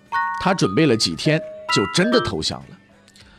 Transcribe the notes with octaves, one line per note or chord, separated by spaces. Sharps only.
A#5 C#6 F#6 A#6
D#6
D#5
B5 E6 F6 B6 F7
D#5 G6
F4 D6 E6 G6 G7